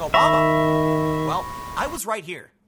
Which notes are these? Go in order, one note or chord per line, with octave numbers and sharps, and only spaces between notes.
D#3 E5 B5 C#6 A#6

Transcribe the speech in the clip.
Obama? Well, I was right here,